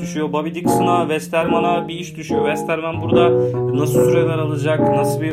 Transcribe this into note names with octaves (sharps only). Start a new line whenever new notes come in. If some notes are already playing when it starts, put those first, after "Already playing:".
Already playing: F3
B2 G#3 D4 F4 A#4
F3
D#3 G#3 D4 F4 A#4
G#3 D4 F4 A#4
G#2
A#2
B2 F#3 D4 F#4 B4
B2
D3
D#3 F#3 D4 F#4 B4
G#3 D4 G#4 D5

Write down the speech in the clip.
düşüyor. Bobby Dixon'a, Westerman'a bir iş düşüyor. Westerman burada nasıl süreler alacak, nasıl bir